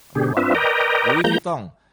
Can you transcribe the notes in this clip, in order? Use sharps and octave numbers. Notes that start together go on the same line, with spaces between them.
B2 D3 G4 G#4
C4 D4 F4 B4 E5
A#4 B4 D5 D#5 G5 A#5
F3 G#3 A#3 A#5 G6